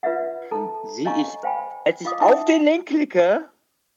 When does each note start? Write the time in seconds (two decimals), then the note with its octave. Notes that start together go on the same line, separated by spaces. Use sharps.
0.03 F4 B4 D5 E5 F#5
0.51 A4 A5 A#5
1.05 C#5 D#5 F5 G#5 A#5 C#6
1.43 C5 F5 G5 G#5 B5
2.05 F4 D#5 F5 D6 D#6
2.21 D#4 E4 E5 F#5 G5 A5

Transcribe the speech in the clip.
Dann sehe ich, als ich auf den Link klicke,